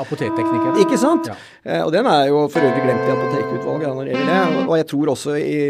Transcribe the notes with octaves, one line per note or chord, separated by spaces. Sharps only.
D#4 E4
C3 A3 B3 C5
F#3 G3 C4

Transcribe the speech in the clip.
Apotekteknikerne. Ikke sant. Ja. Eh, og den er jo for øvrig glemt i apotekutvalget når det gjelder det, og, og jeg tror også i,